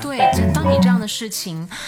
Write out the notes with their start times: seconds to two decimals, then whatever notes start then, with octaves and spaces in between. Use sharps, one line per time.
0.19 C5 D5 E5 F#5 G5
0.32 F2 F3 F#3 A3
0.50 D#2
0.63 F#2 C#5 B5
0.79 F#3